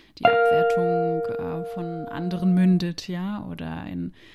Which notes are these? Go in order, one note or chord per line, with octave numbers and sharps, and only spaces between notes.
A#4 F5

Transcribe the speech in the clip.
die Abwertung äh, von anderen mündet, ja, oder in